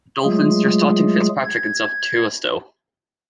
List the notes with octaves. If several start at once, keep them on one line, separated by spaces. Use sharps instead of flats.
F#3 G#3 A3 F4 G#4
G#6